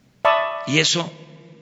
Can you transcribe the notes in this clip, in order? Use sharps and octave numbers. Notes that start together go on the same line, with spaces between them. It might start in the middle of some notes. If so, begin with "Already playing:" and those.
D5 E5 A5 B5 C#6 D#6